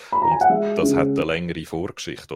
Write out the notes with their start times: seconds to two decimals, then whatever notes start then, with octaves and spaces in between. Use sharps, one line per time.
0.12 B5
0.22 A#5
0.31 G#5
0.41 F#5
0.49 G#3 E5
0.83 C#3